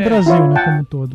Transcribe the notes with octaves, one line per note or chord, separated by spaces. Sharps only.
A#5
E4 F4 C#5
F#5 G5 A5